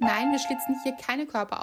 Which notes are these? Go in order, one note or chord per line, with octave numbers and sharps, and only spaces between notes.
F5 G#5 A5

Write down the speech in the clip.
nein, wir schlitzen hier keine Körper